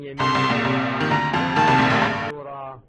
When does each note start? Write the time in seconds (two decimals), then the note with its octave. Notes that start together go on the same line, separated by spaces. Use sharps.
0.19 C2 C3 C6
0.35 C2 C3
0.50 A#1 A#2
0.65 C2 C3
1.01 D#3
1.10 D2 D3 A#5
1.33 F2 F3
1.56 D#2 D#3 A5
1.67 C2 C3
1.78 A#1 A#2
1.90 A1 A2
2.02 G2